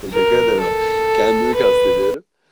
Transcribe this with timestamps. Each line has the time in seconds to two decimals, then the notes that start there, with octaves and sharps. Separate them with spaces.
0.12 A#4
0.60 A4
1.54 B4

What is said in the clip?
Teşekkür ederim. burada. Kendimi kastediyorum.